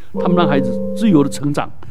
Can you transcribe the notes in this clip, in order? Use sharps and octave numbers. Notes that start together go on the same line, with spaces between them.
G3 A4 A#4 C5